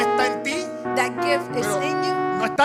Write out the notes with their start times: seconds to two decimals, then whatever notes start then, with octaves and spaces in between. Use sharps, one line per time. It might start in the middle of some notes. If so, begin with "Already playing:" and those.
Already playing: B2 A#3 D#4 G#4
0.18 D#4
0.51 D#4
0.85 B2 F#4
1.17 B2 F4
1.50 D3 F#4
1.83 D4
2.17 D3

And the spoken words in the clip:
está en ti, that gift is pero in you, no está